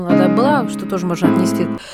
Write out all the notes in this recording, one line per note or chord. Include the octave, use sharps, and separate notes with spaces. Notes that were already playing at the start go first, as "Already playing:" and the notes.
C#3 G#3 D#4
A2 G#3 C4 E4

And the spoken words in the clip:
молодая была, uh-huh. что тоже можно отнести